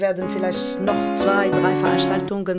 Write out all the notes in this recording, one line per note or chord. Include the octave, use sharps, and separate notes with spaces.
G#3 C#4
B3 C#4
G#3 C#4 F4
B3 D4 F#4
D3 D4 F#4
F#3 C#4 F4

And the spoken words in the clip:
werden vielleicht noch zwei, drei Veranstaltungen